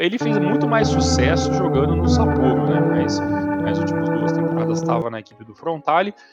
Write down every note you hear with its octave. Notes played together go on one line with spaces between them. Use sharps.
D3 D4
D3
E2 C4
D3
D3
E2
D3 B3
D4
D3 C4
E3 D4
G2
G2
E3
E3
E3
E3
E3